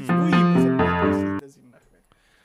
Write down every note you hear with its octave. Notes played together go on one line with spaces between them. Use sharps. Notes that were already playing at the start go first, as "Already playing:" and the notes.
F3
F3
C3
F2
G2